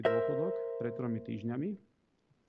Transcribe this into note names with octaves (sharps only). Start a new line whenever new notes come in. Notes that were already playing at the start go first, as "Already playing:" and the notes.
A#4 C5 E5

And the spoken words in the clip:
dôchodok pred tromi týždňami.